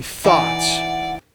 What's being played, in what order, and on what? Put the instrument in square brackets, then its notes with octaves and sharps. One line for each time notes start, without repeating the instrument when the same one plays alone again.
[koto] E3 D#4 [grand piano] E4 G#5 [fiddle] D5 [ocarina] F#5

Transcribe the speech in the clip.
thoughts